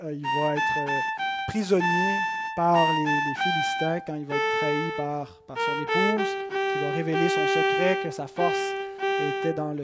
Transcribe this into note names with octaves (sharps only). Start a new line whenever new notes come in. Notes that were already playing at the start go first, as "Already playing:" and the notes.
A#5
A5
A5
G5
A5
A#5
A5
G5
A4
A#4
A4
G4
G4
G4
G4
G4